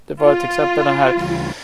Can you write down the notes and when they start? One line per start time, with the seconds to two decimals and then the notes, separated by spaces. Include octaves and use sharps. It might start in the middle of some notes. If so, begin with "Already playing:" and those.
0.22 F4
1.14 D2 C#3 E3 G3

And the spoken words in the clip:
Det var till exempel den här